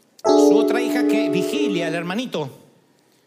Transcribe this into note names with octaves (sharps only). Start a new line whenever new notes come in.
D4 F#4 G#4 A4 E5